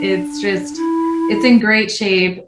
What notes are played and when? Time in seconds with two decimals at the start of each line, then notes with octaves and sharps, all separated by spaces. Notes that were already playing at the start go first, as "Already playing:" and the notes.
Already playing: D4
0.76 E4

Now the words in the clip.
It's just it's in great shape.